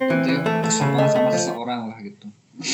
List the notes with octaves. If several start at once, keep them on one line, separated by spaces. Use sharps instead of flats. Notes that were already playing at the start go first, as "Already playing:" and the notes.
Already playing: C4
E3
E3
A3
A3
C#3
A3 D#5
A3
F3